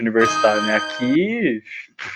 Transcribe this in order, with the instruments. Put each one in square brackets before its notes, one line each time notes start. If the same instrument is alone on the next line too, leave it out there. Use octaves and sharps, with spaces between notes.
[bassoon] D#4 [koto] C5 G#5 [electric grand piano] D#6 [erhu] G6